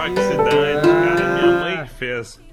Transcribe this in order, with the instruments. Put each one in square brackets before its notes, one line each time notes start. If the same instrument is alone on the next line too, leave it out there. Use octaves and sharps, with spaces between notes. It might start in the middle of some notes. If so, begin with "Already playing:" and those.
Already playing: [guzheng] B3
[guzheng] G3 [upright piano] B4
[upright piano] A4
[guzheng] D3
[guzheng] E4 [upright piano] F4
[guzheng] G3
[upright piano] F4